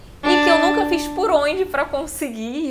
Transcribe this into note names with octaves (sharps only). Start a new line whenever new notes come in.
D4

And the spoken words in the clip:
e que eu nunca fiz por onde para conseguir,